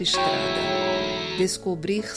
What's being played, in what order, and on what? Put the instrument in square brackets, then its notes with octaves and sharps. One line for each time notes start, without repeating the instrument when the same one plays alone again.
[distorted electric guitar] E2 [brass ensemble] G#2 F#3 E4 [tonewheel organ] F#4 A#5 [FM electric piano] C#5 G5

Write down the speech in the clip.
estrada, descobrir